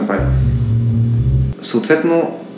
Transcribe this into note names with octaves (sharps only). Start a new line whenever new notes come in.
C2
A#2
A#2
A#2
C2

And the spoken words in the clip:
направили. Съответно,